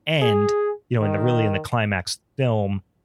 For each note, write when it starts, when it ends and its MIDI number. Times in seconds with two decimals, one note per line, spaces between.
0.22 0.71 68
1.01 1.60 51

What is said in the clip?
end, you know, in the really in the climax film,